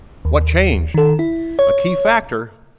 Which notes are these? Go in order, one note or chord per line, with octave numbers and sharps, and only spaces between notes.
D#2
D#3 A4
E4
C#5